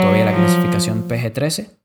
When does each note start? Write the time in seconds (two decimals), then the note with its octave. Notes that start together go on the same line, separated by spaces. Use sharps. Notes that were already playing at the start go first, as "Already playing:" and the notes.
Already playing: F#3
0.31 F3